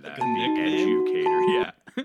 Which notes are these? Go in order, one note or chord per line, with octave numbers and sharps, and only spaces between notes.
F#4 A5
D#4
F#4
F#4
F#4 A5